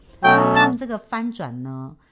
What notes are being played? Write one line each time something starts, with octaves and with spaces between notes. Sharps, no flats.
B2 F#3 A3 C#4 G5
A5